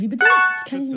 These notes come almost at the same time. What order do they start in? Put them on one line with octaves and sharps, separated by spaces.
F#5 A5 C#6